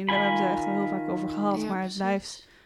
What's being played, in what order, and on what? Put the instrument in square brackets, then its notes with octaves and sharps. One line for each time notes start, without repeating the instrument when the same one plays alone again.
[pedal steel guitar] D#3 F4 G#5 B5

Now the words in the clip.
En daar hebben we het echt al heel vaak over gehad. Ja, maar het precies. blijft